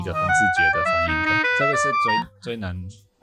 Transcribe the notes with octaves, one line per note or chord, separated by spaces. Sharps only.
D#5
F#5
G5
D5
E5
D#4
D#4
B4
E5
D5
D6
A#5